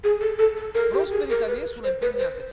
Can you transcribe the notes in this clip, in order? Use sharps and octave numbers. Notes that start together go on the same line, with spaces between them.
G#4
A4
A4
A4
A#4
G4
G#4
A#4
B4
C5
B4
C5